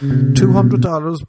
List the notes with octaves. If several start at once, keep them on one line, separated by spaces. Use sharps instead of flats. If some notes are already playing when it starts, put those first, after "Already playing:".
Already playing: C#3
B2
B2
A#2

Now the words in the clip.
$200